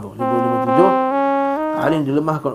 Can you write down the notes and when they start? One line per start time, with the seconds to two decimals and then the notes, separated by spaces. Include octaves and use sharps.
0.20 C4
0.67 C4
1.11 C#4
1.57 D#4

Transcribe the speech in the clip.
tu 557. Hari ini dilemahkan